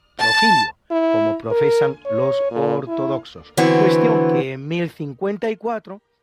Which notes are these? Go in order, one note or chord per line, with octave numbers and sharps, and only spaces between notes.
A5
E4
A#4
C#5
A#2
E4
D3 E3 B3 C4 F#4